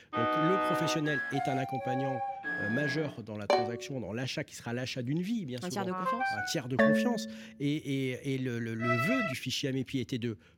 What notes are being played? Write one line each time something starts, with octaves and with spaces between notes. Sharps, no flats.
B2 D#4
G4 C#5 G#6
F5 F#5
G5
C#5
D3 F3 G#6
F#4 D5
F#3
C5
G5
F#5
A3 C#5 A6
E5